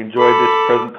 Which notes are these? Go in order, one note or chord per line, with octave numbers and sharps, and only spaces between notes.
A4 B5 D6